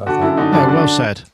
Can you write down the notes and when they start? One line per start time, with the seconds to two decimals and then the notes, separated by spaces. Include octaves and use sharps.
0.07 D3 F#4
0.21 F#2 E4
0.37 D3 D#4
0.53 F#2 D4
0.68 D3 D4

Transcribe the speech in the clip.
I think. No, well said.